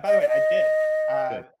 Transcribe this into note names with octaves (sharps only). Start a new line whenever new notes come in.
D#5
D5
D#5